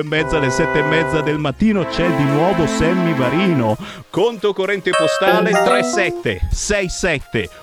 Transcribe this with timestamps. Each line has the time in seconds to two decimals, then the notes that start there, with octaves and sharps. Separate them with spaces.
0.17 C3 B4
1.68 A3 C4 E4
4.93 C#5 D#5 E6 G6
5.27 F3 F#3 G#5
5.53 G4 D#5 F5 A#5
5.66 B3 E5
5.93 F4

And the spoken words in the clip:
e mezza alle 7 e mezza del mattino c'è di nuovo Sammy Varino. Conto corrente postale 3767